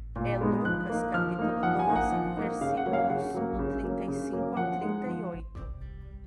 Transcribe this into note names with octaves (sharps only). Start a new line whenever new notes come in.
A#2
G#3 B3 D#4
F3 F#6
A#3 D#4
F3 F6
A#3 D#4
F3 F#5
G#5
A#3 D#4
F#5
F3
A#3 D#4
C#3 F5
F#5
F#3 A#3 C#4
F5
C#3 F#5
F#3 A#3 C#4
C#3
F#3 A#3 C#4
C#3
F#3 A#3 C#4
F3 F#5
G#3 D#4
F3